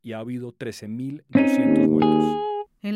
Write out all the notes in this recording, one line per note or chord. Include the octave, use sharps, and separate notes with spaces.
C4 C#4 D#4
D#2
G#4